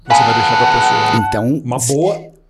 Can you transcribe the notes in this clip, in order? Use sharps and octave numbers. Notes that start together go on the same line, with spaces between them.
G#4 B4 F5 F#5 G#5 A5 B5